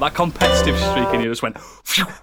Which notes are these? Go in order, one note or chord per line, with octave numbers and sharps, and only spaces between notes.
D2 F3 C4 B4 D5
G2
G3
G4 A#4 E5